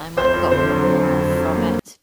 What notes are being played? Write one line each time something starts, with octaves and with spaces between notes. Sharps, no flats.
F2 C5
F2
D3 C5
F#3
F2
F2
D3
F#3
A#3